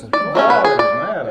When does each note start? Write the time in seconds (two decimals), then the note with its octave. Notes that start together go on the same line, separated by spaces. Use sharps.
0.13 D5
0.35 F#3 A3 C#4
0.50 B4
0.64 G#4
0.79 D5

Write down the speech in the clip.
200 mil Não era? dólares, não era?